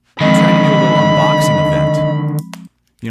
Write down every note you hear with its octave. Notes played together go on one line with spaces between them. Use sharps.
D3 D#3 F3 G#3 C4 D#5 B5